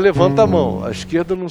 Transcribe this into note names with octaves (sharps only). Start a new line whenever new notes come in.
C#3
F#2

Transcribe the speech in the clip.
levanta a mão. A esquerda não